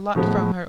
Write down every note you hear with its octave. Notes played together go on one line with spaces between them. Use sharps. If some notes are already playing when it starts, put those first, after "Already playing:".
A2 F3 G#3 B3